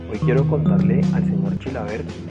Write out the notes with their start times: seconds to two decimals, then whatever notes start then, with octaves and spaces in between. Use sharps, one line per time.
0.22 D#3
0.66 F#3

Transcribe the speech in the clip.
Hoy quiero contarle al señor Chilaver